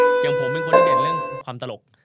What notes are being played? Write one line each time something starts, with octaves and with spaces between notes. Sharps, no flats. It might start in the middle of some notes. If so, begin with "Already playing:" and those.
Already playing: B4
C5